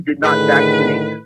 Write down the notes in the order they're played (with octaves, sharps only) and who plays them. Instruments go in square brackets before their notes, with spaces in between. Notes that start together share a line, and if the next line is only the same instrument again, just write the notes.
[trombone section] A2 D3 D#3 [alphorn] G#4 [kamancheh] B4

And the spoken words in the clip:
did not vaccinate,